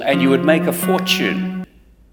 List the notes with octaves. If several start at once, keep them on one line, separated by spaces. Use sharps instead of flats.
F3
F#3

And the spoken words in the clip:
and you would make a fortune.